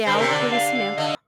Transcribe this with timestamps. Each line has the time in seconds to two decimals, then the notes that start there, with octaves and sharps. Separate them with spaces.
0.07 D3 C5
0.15 A#4
0.19 C3 C5
0.29 D3 D5
0.52 F5
0.75 F5
0.98 D3 D#5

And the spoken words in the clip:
é autoconhecimento.